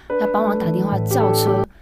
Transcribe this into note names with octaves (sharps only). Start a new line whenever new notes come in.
D4 B4
A3
E3
A2
G4
D4 A4
A3 G4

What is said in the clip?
要帮忙打电话叫车。